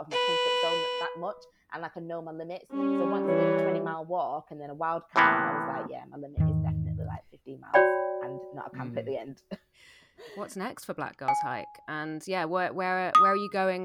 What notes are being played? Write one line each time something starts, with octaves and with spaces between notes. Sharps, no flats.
B4
G3 C#4
E3 C#5
A2 C3 E3 A#3 B3
E2 G#2 D#3 E3
F#4 C#5 D5 G5 B5
G#5
D#6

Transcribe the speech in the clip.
of my comfort zone that, that much and like i know my limits so once i did a 20 mile walk and then a wild camp and i was like yeah my limit is definitely like 15 miles and not a camp mm. at the end. What's next for Black Girls Hike? And yeah, where where where are you going?